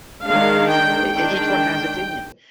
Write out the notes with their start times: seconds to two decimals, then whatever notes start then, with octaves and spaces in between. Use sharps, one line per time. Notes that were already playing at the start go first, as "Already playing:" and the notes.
0.24 D#3 G#3 D4 F5
0.70 G5
1.14 D#3 G#3 D4 G5